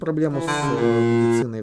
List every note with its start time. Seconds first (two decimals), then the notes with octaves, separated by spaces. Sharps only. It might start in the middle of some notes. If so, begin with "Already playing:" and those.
0.32 E3
0.47 D3
0.62 C#3
0.77 A#2